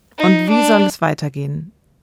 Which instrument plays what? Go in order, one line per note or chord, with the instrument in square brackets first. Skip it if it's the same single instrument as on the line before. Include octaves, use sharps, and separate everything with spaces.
[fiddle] D#4
D4